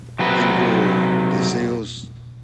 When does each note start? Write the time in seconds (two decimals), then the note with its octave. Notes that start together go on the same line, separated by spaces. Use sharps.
0.19 C3 F#3 B4